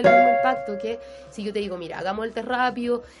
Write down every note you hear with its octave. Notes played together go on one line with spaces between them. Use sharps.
C#5 F5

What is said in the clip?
el mismo impacto que si yo te digo, mira, hagamos el test rápido,